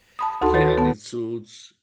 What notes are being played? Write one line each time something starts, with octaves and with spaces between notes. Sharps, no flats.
A5 B5 D#6
D2 D#4 F#4 A4 A5 C6
D#3 B4 C#5 A6
B3 A5